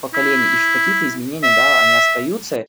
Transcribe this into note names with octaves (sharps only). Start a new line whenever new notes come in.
E4
E5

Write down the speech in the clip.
поколение. И какие-то изменения, да, они остаются.